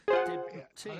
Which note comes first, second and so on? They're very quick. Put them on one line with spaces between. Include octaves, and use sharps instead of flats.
G#4 C5 F4 F#5